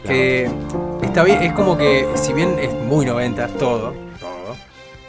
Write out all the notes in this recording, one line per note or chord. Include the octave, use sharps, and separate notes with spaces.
C5
F3 D5
D2
F3
C2
D2 F5
D2 D5
D5
D2 C5
D2 C5
A#4
D2 C5
D2
G2
G2
G2 A#4
F3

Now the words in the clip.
Que está bien, es como que, si bien es muy 90, todo, todo.